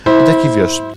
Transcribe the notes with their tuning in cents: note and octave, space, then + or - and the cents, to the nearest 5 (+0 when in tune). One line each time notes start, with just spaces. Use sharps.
E4 -25 C5 +0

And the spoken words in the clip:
i taki wiesz,